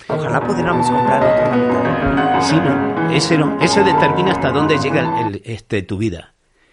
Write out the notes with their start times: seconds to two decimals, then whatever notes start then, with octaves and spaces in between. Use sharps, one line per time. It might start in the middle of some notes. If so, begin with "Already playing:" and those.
0.10 D#3
0.25 E1
0.41 E2
0.57 E1
0.72 B2 A5
0.85 A5
0.89 B3
0.98 A5
1.05 G#3 C#5
1.21 B1 D#5
1.38 B2
1.53 B3
1.69 F#2
1.85 G#1
2.02 C#3
2.17 G#1 F#5
2.34 F#2
2.49 G#1
2.64 C#3
2.82 G#3
2.97 E3
3.14 D#2
3.30 C#3
3.45 G#3
3.61 F#2 G#5
3.73 A5
3.77 F#1
3.85 A5
3.93 D#3 B5
4.09 F#1
4.25 F#2
4.42 F#1
4.57 G#2
4.74 G#1
4.89 E3
5.05 A5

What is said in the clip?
Ojalá pudiéramos comprar otro a la mitad del camino. Sí, no. No. Ese no. Ese determina hasta dónde llega el, el- este, tu vida.